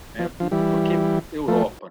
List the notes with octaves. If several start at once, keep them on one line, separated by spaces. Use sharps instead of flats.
F3
F3
E3 G3
F3 A3